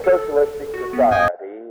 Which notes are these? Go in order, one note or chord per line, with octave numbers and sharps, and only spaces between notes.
A4
F#4
B3
G2 D#5 G5 G#5